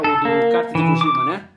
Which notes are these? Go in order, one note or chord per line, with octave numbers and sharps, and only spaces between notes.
A4
A#3
E3
D6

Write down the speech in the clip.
O do Carta de Fujima, né?